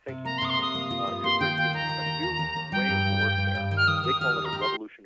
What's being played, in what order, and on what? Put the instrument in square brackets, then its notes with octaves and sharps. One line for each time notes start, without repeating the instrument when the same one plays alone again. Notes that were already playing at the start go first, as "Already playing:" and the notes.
[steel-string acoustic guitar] C3
[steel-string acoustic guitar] A#3 [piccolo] A#5
[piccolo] C6
[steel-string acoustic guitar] C3 [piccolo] D#6
[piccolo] C6
[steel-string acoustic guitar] C3 [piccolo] D#6
[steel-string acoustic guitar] A#3
F4
G2
[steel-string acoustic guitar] A#3 [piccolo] C6
[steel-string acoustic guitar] D#3 [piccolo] G5
[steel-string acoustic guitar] F4 [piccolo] G5
[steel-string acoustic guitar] D#2 [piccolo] A#5
[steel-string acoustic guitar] D#3
D#2
D#2
D#2
D#2
[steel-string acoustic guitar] G3 [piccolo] G5
[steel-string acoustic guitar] G2
G2
G2
G2
G2
D#3
[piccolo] F6
[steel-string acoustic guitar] D#3 [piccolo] D#6
[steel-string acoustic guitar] D#3 [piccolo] D#6
[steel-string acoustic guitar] G4 [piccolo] F6
[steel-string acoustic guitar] D#2 [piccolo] D#6
[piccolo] A#5
[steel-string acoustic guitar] G4
[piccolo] C6